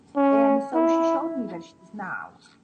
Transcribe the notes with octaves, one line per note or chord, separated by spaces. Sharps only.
C#4
E4